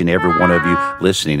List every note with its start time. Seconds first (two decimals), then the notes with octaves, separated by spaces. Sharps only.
0.17 A4
0.28 G#4
0.40 E4
0.51 F#4
0.62 C#4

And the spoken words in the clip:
and every one of you listening.